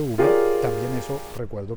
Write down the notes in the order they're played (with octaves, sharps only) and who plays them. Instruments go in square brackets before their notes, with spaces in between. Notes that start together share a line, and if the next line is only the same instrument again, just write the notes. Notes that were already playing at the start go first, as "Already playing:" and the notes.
[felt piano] F4 G4 G#4 A#4 C#5 D5